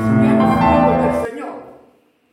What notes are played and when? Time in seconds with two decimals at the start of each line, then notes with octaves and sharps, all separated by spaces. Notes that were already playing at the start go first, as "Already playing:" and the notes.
Already playing: A2
0.09 C3
0.24 A3
0.40 E2 G5 C6
0.51 G5 C6
0.56 E2
0.61 E5 A5
0.72 E2 D5
0.87 E2 C5
1.03 D5